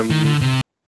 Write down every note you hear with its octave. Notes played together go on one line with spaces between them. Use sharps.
D#3
D3
C3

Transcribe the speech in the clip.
ähm,